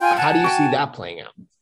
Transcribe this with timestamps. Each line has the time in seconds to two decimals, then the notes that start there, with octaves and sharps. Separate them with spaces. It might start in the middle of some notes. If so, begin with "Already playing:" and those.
0.01 F4 G5 G#5
0.18 F#5 G#5 A5
0.44 F#4 G5